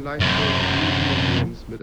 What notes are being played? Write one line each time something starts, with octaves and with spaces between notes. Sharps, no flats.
F#2 C3